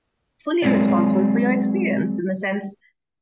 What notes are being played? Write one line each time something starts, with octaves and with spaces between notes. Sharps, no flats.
F#3 G#3 C4 G#4 C#5 D5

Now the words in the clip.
fully responsible for your experience in the sense,